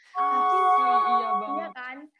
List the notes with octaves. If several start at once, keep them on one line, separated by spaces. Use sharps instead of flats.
G#4 F#5 C#6